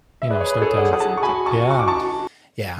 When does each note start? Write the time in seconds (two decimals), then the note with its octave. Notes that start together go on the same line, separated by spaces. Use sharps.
0.22 E5
0.30 G#4 B4 D5
0.41 C#5
0.46 B4
0.61 A4 C#5
0.76 D5 F#5
1.00 F#5 A5
1.17 C#6
1.23 F#4 G#5 B5
1.46 A5 C#6
1.71 C#6
1.79 D6
1.88 A5 C#6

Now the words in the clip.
you know, start to Cause an uptick. yeah, Yeah.